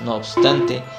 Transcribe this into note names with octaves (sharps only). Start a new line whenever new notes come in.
F4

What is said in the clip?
No obstante,